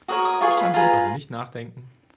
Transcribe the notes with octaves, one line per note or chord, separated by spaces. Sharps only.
F#4 A#4 C#5 D#6
D#6
F4 G#4 B4 C#6
B5
F4 G#4 B4 A#5